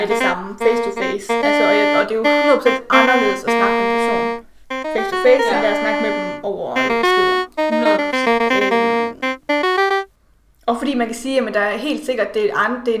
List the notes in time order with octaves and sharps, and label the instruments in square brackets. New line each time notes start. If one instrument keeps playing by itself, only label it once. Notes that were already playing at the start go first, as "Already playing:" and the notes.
[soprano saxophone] A#3
C4
A#3
A#3
C4
A#3
D4
D4
C4
C4
C4
A#3
C4
D#4
G4
F#4
D4
A#4
D4
C4
A#3
F#4
D#4
D#4
D#4
D4
C4
A#3
A#3
C4
C4
A#3
C4
D4
F#4
G4
G4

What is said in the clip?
med det samme, face to face. Altså, og, jeg, og det er jo 100% anderledes at snakke med en person face to face, Ja. ja. end det at snakke med dem over øh, beskeder. 100 procent. Øhm, og fordi man kan sige, at der er helt sikkert, det er, an, det er